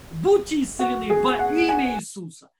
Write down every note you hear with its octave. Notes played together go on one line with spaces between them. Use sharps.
F#4
G#4
F#5
G#5